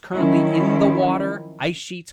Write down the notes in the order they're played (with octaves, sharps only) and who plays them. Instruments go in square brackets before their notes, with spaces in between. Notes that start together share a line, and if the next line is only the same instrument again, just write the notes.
[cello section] D#3 F3 F#3 C#4 E4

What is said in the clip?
currently in the water, ice sheets,